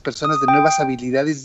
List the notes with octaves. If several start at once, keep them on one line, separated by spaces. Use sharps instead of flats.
D#6
D#6
G5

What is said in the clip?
personas de nuevas habilidades